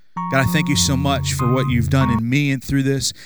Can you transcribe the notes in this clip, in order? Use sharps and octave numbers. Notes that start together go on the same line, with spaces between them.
F3 A#5 C#6
F3
F2
C#3
C#3 C6 D#6
F2
G#3 A#5 C#6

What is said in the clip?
God, I thank you so much for what you've done in me and through this.